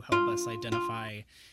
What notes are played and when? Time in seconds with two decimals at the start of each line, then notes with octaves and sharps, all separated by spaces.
0.12 F4
0.72 F4